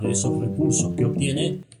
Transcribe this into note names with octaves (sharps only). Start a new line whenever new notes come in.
G2
D#3 F#3
G2
D#3 F#3
F2
D3 F#3
F2
D3 F#3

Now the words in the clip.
de esos recursos que obtiene